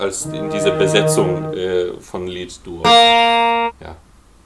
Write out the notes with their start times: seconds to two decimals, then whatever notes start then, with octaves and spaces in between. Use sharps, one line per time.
0.20 D#3
2.85 A#3